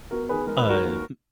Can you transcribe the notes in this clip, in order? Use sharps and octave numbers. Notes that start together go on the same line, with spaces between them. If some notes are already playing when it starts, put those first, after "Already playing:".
B3 F#4 A#4
D#3 G#4 B4
G#3 A#4
B4
D#3 F#4 A#4
D#2